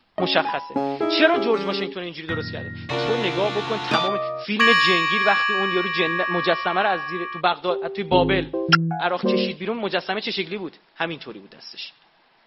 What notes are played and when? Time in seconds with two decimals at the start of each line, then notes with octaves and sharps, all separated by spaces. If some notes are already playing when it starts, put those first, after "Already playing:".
0.18 C#4 F#4 D#5
0.45 G#5 B5
0.76 C#3 C#4
1.00 D#4 E4 G#4
1.34 C#4 G4 G#4
1.53 G3
2.29 F#2 A#2 D#3 F6 A#6
2.90 C3 C#4 D4 F4 F#4 A#4 D5
3.91 D#5 D6
4.59 C#6 D6 G#6 A#6 D7 F#7
7.70 G4
8.11 G#1 D#3 C4 F4 G#4
8.53 E4 G4 C5
8.69 E3
8.91 F5 F#5 G#5
9.23 G3 A#3 F#4 A#4 C5 D5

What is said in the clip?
مشخصه. چرا جورج واشنگتن اینجوری درست کرده؟ تو نگاه بکن تمام فیلم جنگیر وقتی اون یارو جن... مجسمه رو از زیر تو بغداد توی بابل عراق کشید بیرون مجسمه چه شکلی بود؟ همینطوری بود دستش.